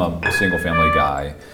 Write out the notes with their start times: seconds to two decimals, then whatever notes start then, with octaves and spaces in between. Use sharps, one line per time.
0.23 G#6 D#7
0.72 D5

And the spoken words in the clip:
a single family guy,